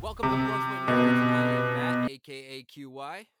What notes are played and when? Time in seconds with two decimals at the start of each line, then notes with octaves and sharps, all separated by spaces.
0.23 C3
0.88 B2